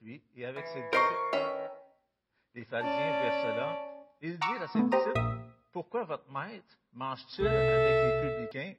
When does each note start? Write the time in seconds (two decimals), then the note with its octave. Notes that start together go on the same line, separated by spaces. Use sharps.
0.56 E3
0.93 A#4 C5 D#5 A#5 C#6 C7 D7
1.33 D#3 C#4 E5
2.80 C#4 D5 A5
4.41 F#5 A#5 C#6 D6 E6
4.75 A3 B3
4.92 G4 C5 A#5 D#6
5.15 A#1 A#2 E5 D#6
7.40 C2 B2 A4 E5